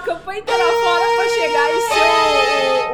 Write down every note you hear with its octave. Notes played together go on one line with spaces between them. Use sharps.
A#4
G#4 A4 D#5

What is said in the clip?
campanha inteira fora pra chegar e ser o, o,